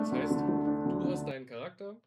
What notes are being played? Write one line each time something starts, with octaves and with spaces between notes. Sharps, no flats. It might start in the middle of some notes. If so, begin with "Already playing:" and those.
Already playing: A3 D4
D2
D3
A3
D4
D2
D3